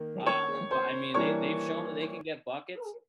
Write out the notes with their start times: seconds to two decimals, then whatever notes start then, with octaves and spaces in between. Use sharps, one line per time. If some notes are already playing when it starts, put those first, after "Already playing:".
Already playing: D#3 A#3
0.26 C#5 C#6
0.71 C5 C6
1.14 E3 G3 A#3 D4 C#5 C#6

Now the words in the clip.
Uh, I mean, they they've shown that they can get buckets.